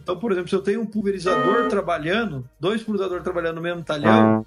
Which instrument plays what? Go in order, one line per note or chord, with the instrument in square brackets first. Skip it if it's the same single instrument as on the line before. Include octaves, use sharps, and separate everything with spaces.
[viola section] B3 C4 A4 [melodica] D#5
[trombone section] A2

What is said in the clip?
Então, por exemplo, se eu tenho um pulverizador trabalhando, dois pulverizadores trabalhando no mesmo talhão,